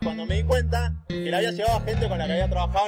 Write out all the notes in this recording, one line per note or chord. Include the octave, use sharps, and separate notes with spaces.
A3
D#2
F3
D1
B1
F#3
B1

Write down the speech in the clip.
cuando me di cuenta que le había llegado a gente con la que había trabajado